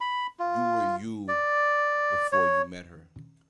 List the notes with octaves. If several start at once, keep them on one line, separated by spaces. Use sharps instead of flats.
B5
F4
D5
C#5